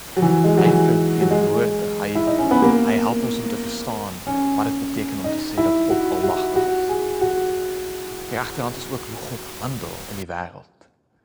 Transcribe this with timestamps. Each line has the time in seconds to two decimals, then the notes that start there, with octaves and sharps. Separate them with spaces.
0.17 F#3
0.22 E3
0.44 G#3
0.58 F#3
0.66 E3
1.21 F#3
1.31 G#3
2.15 E4
2.27 D#4
2.39 C#4
2.51 B3
2.62 A#3
4.27 C#4
5.24 D#4
5.58 E4
5.90 F#4
6.23 F#4
6.56 F#4
6.89 G#4
7.21 F#4